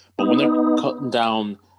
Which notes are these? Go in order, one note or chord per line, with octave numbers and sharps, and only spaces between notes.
B3 D#4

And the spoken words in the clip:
But when they're cutting down